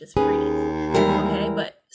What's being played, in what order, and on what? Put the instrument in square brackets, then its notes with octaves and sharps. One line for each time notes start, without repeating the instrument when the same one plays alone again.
[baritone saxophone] D#2 [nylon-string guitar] C#4 G#4 B4
[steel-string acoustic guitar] E3 G#3 A#4 [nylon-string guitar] G3